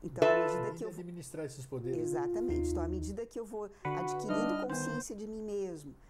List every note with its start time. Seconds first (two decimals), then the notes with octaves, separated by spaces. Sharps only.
0.22 F4 A4 B4 E5
1.83 F4
2.49 D#2 D#4
3.85 D3 F#4 B4 F#5
4.29 G3 D4 D#4 D#5 F6
4.70 D#3 B3 C5 C6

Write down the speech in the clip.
Então, à medida Nem que eu administrar esses poderes. Né? Exatamente. Então, à medida que eu vou adquirindo consciência de mim mesmo,